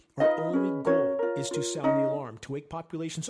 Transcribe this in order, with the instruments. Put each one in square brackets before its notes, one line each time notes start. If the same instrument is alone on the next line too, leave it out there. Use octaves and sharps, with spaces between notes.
[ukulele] D#4 F4 B4 D#5
C#4 G#4 B4
C#4 F#4 A#4 C#5
F4 A#4
F4 A#4
C#4 D#4 D#5